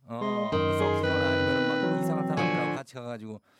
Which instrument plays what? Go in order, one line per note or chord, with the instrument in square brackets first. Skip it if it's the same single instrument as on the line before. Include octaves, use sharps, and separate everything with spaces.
[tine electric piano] G#3 [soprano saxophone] D#5 [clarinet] C6
[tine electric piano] F#2 [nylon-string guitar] D#3 [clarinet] C6
[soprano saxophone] G#4
[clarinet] C4 [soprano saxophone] B4
[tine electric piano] E3 F#3
[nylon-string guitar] D3 F3 [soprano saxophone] G#5 [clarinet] C#6